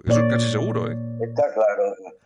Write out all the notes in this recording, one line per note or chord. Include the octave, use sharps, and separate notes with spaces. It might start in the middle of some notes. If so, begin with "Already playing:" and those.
A#2 A#3 C#5 D5